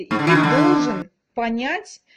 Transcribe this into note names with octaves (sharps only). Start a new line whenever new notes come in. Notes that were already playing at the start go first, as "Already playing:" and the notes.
G#2
D3
E3
D#3
D3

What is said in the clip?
И ты должен понять